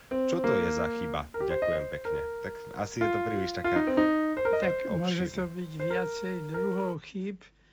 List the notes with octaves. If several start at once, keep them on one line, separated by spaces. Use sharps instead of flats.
C4
A#3
A#4
G4
C5
D#5
C5
A#4
F4
F4
D#4
C4
D#4
C5
A#4
D#5
C5
C5
A#4
A#4